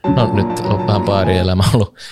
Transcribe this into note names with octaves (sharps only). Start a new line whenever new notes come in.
F#3 A5
A#2 A5
A#1 A#5
A#1 A5
F#3 A#5
A#2 A5
A#1 A#5
A#1 A5
A3 G#5